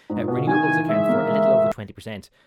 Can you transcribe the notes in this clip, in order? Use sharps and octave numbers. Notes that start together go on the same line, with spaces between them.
G#2
A#2
B2
C#3
D#3 G#5
E3
G#3 E5
A#3
G#3